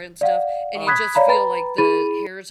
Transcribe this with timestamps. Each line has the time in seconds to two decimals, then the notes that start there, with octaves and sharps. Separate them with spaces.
0.21 D5 F5 F#5
0.87 B5 D#6 F#6 G#6 B6
1.15 C#5 D5 F5 A#5 B5
1.28 B4 G5 A#5 B5 A6
1.78 E4 G#4 B5 A6 D#7